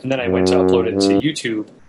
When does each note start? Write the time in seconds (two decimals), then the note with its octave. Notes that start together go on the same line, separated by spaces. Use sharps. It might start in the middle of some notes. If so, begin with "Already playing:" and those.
0.24 F#2
0.87 G2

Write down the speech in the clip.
And then I went to upload it to YouTube,